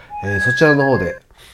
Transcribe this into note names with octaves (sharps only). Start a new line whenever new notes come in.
G#5
G#6
C5